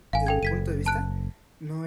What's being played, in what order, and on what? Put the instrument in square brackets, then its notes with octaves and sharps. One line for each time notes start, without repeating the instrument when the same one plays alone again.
[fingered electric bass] G#1 [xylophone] F5 G#5
[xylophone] A4 G5 G#6
[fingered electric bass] F#1 [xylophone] G#6 B6 D#7
[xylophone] A5 F#6 D7